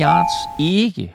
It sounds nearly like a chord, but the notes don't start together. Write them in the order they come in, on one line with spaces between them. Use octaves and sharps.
F5 G#5 A5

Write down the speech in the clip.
yards ikke